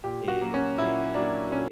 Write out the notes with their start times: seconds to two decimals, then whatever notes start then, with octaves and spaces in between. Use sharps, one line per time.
0.04 A#2 G4
0.28 F#4
0.41 F#3 A#3
0.54 C#4
0.78 A#2 E4
1.14 F#3 A#3 D4
1.51 A#2 C#4